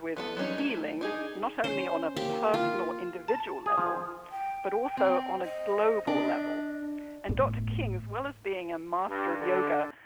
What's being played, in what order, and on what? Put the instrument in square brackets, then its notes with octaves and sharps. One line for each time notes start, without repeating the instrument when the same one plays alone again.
[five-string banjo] E3 B3 A4
F#3 G3 C#4 D#4
A3
D4 D#4 G#4
[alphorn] C#4 [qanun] C5
[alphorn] A#3 [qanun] G4
[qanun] F4
[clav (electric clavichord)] A5
G#4
F3
[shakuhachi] G5
[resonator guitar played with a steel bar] C4
[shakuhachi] D#5
[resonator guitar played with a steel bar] D4
[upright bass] G1 A2
[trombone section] G2
D3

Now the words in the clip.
with healing, not only on a personal, individual level, but also on a global level. And Dr. King, as well as being a master of yoga,